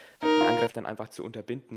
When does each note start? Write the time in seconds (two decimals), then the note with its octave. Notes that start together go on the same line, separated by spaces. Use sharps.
0.23 D#4 A#4
0.41 F4